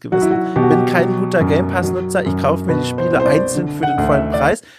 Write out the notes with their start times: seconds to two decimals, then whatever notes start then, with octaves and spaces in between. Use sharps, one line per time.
0.12 F#3 F#4
0.22 E4
0.31 F#4
0.56 B2 G4
0.63 F#4
0.71 G4
0.98 F#3
1.40 F#2
1.83 F#3
2.26 F#2
2.69 B2 B4
2.98 C5
3.12 C2
3.20 C5
3.26 D5
3.55 D3
3.83 F#5
3.98 D2
4.11 E5
4.34 D5